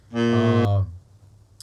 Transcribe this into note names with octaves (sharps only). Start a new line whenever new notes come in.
A#2